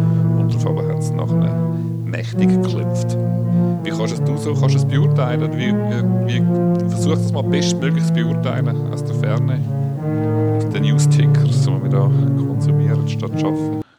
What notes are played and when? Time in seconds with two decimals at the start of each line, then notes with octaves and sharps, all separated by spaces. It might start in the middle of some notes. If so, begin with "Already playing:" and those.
Already playing: A#2 E3
0.54 D#3
0.90 A#2
1.25 E3
2.35 A#2 F#3
2.72 F3
3.44 F3
3.80 A2 E3
4.17 D3
4.53 C#3
4.90 D3
5.26 A#2 D#3
5.63 G#3
6.00 F#3
6.36 F3
6.72 A2
7.45 F3
7.81 E3
8.18 A#2
8.54 D3
9.63 A2 C#3
10.00 D#3
10.73 D3
11.10 A#2
11.46 C#3
11.82 C#3
12.55 A2 D3
13.28 D#3